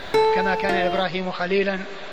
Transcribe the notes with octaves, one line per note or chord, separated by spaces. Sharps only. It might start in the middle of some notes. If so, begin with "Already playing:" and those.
A4
F4